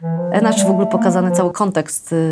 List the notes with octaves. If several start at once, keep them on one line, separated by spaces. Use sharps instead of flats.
E3
F3
G3
A3
G3
A3
A#3
F3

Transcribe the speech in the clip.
E, znaczy w ogóle pokazany cały kontekst